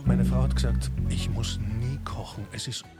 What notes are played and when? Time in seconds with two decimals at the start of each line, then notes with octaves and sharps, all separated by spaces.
0.06 B1 C3 F3 F#3
0.97 F1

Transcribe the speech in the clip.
Meine Frau hat gesagt, ich muss nie kochen. Es ist